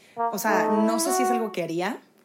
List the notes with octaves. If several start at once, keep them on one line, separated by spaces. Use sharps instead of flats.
A#3
A3 D#4
E4
F#4